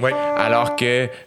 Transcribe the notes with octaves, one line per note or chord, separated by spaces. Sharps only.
D4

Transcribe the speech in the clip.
Ouais. Alors que